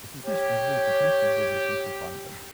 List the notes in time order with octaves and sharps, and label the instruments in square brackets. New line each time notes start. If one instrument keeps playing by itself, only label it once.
[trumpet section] G4 [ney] C#5